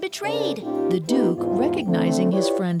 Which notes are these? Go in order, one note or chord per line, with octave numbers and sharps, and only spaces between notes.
C#3 D4 A4 A#4 C5 D5
A#2 C#4 D#4 F4 G4
A#3 B3 D#4 F4 G4 B4
E2 G#2 F4
D3 A3 C4
E4 F4 G4 B4 C#5 D5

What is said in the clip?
betrayed. The Duke, recognizing his friend